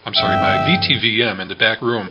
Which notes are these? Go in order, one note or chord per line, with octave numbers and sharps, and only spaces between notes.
G1 F2 G#2 E5 G5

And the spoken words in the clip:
I'm sorry, my VTVM in the back room.